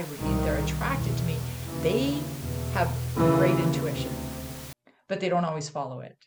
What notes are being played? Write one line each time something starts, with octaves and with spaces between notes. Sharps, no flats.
C2 A#2 D#3
E2 B2
D#2 C#3 E3
E2 B2
D#2 C#3 E3
D2 C3